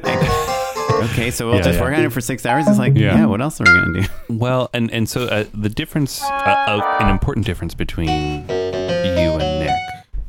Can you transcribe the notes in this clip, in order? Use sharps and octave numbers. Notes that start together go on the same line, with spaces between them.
G2 C3 E3 B3 D#5 A#5
D#3 F#5
C5 D5 F5 G5 C6
A4 C5 D5 G#5
D3 A3 A#3 C4 D4
D#5
F3
A#2
G#5
G#3
C#3
A3
F6 C7
C#4 G#5
A#3 B3 D#4 A4 D5 G5
F#4
F#2
F#2
F3
D#4
F#3
F#5